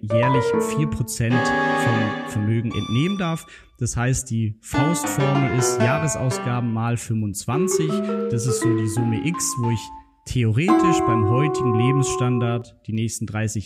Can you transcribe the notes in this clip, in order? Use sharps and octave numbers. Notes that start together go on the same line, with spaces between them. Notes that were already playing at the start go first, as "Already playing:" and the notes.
D5
B5
A#4
A3
D#3 B3 C#4 G4 G#4 D5
D6
D4
G#2
G3
F4
B2
A3
G3
F#4
G4
G#3
A#4
A4
E4
C#4
C6
A5
E4 F#4 F#5 C6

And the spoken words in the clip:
jährlich 4% vom Vermögen entnehmen darf. Das heißt, die Faustformel ist Jahresausgaben mal 25. Das ist so die Summe X, wo ich theoretisch beim heutigen Lebensstandard die nächsten 30